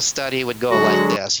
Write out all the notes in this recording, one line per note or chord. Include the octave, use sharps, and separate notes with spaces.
D3 F#3 G#3 F#4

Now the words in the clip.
study would go like this.